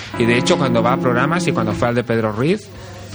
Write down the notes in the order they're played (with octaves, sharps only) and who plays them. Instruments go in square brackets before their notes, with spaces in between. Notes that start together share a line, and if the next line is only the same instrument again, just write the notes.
[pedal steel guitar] E3 F3 C#4 E4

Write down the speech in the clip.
Y de hecho, cuando va a programas y cuando fue al de Pedro Ruiz,